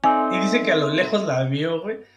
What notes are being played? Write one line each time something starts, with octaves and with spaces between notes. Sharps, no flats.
C4 D#4 A4 D5 E5 G#5 C6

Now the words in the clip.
Y dice que a lo lejos la vio, güey.